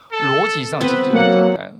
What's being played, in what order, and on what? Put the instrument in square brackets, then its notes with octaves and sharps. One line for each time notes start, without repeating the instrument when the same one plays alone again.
[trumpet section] A4
[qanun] B3 C4 [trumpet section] B4
[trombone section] F#3 [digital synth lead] A#3 [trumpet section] A4 F#5